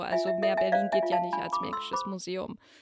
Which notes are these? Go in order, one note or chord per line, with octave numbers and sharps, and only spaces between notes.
F4 E5 G#5
E5
A4 E5
E5 G#5
C5 D5 F5
E5 G#5
F4
F5 A5
D4 G#5 B5
B5 D6
A4
C6 E6
C5 B5 D6